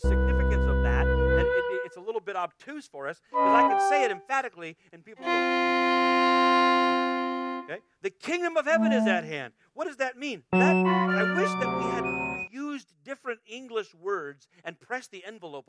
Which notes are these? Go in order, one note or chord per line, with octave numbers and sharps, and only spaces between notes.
C2 B4
C#4 B4 D#5 B5
G4 G5
C4 F4
A3
F#3 E7
F4 F#4 B5
D5 F6
D6
D2 C3
D#7